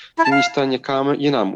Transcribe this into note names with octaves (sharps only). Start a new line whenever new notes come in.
E4
A5
F5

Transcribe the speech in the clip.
tím místa někam jinam.